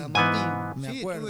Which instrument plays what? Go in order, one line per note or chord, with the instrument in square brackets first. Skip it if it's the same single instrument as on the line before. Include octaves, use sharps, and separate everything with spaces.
[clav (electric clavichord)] G#2 E3 B3 G#5